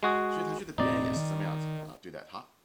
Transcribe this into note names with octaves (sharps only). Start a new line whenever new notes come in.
G#3 F#4 G#4
E1 A2 C4 D#4 D5
D#3